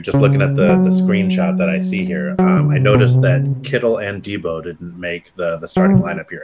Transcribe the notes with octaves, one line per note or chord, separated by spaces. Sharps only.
C#3
G3
F#3
F#3
D3
C3
B2
C3
C#3
F#3
G3
F#3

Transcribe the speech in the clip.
Just looking at the the screenshot that I see here, um, I noticed that Kittle and Deebo didn't make the the starting lineup here.